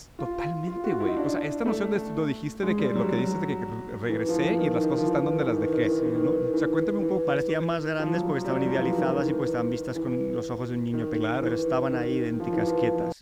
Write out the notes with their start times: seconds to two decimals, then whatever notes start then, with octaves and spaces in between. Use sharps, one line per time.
0.19 F4
0.67 F4
0.84 F#4
0.92 F4
1.00 E4
1.08 D#4
1.17 D4
1.66 A3
2.63 G#3
2.79 G3
2.95 F#3
3.05 G3
3.12 F#3
4.09 E3
4.29 F3
4.34 E3
4.58 D#3
4.83 D#3
4.98 F3
5.07 E3
5.32 D#3
5.44 E3
5.56 D#3
5.72 D#3
5.84 D#3
5.89 E3
6.05 E3
6.15 D#3
6.33 D#3
6.54 E3
7.02 E3
8.00 F3
8.14 F#3
8.27 F3
8.45 G3
8.49 F#3
8.65 F3
8.76 F3
8.81 E3
8.98 D#3
9.22 E3
9.95 E3
10.94 D#3
11.42 E3
11.91 D#3
12.40 F3
12.53 E3
12.67 F3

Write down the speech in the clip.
Totalmente, güey. O sea, esta noción de lo dijiste de que lo que dices de que regresé y las cosas están donde las dejé, Sí, ¿no? O sea, cuéntame un poco. Parecían de- más grandes porque estaban idealizadas y porque estaban vistas con los ojos de un niño pequeño, Claro. pero estaban ahí idénticas, quietas.